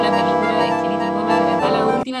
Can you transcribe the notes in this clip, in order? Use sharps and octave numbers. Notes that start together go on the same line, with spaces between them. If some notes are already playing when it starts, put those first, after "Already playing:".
Already playing: G2 E3 A#3 E4
A#5
F5
A#5
A5
A#5
A5
E2 D3 G3 C4 A5
G5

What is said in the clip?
la película es que Little Woman, de verdad, la última